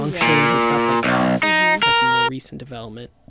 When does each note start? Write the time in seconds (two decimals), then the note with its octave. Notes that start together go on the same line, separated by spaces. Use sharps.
0.22 A#2
1.04 B1
1.43 D#4
1.83 A#4